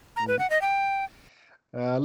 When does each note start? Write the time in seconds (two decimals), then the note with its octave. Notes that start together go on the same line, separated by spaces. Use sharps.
0.16 A#5
0.28 B4
0.39 F#5
0.50 D#5
0.62 G5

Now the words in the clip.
Mm. Uh,